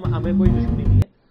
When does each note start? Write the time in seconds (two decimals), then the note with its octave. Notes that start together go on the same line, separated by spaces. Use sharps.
0.05 A#2
0.24 G3
0.45 A#2
0.67 E2 A2
0.85 G1